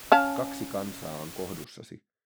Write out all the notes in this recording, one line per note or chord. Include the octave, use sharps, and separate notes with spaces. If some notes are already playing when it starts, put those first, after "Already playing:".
C#4 F5 A5